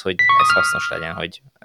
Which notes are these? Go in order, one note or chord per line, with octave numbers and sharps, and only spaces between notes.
B6
C#6
D#6
F6